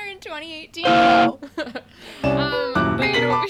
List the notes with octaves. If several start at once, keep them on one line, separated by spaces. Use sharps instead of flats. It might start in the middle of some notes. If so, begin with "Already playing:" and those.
A#3 E4 C5 F5
C2 C#4 D5 E7
B4
D#1 F#2 E4 D6 F#6
C3 G4 G#4 C7 D#7
B2 A#4 B6 F#7
A5 B5 D6